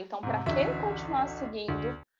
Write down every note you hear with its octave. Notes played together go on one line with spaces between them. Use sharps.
G#2 C3
A1 D2 F#4 E5
D2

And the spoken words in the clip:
Então, para que continuar seguindo